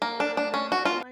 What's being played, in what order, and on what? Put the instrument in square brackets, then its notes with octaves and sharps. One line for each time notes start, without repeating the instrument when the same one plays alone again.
[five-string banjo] A#3
D4
D4
C#4
F#4
F4